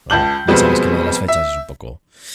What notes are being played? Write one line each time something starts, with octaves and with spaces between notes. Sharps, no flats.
C#2 A5 G6 F#7
F2 B2 G3 G#3 B3 C4
E5